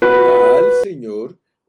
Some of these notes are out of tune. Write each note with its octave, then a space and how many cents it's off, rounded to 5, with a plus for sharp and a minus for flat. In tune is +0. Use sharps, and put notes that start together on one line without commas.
F#4 +0 B4 +0